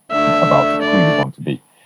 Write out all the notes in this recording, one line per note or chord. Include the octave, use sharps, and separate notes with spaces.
D3 A3 D4 E5
D5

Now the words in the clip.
about who you want to be.